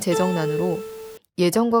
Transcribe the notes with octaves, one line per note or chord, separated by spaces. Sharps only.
A4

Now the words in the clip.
재정난으로 예전과